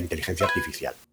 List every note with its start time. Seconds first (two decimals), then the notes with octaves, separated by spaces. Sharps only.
0.40 E5
0.43 C5
0.46 B4
0.49 G#5